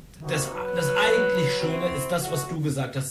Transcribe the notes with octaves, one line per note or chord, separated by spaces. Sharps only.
E3 G3 A#3 C4 D#4 F#4
F#3 B4
C4 E4 F#4
F#3 A3 E4 F#4